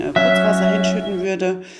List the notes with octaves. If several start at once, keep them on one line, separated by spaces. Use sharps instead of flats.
F#3 C#4 E5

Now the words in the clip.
äh, Putzwasser hinschütten würde.